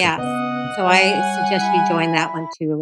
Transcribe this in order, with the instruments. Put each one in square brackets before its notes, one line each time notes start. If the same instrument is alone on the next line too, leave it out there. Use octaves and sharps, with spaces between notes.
[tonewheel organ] C#3 B3 [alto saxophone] D#5 [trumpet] F#5
[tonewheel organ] G3 [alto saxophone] C#5 [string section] G#5
[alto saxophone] E4